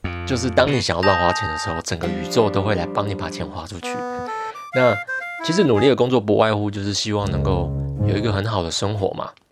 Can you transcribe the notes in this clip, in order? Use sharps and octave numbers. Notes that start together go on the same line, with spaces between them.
F2
B2
G#5 A5 D#6 G6 A#6 F7
F3 G3 D4
B3
A4
D6
F5
C5
F5
E4
G#4
C#2
G#2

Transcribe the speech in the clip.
就是当你想要乱花钱的时候，整个宇宙都会来帮你把钱花出去。那其实努力的工作不外乎就是希望能够有一个很好的生活嘛。